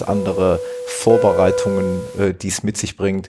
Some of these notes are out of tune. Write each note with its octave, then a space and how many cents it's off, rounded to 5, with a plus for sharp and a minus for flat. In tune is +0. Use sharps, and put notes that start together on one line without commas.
B4 +0
B4 +10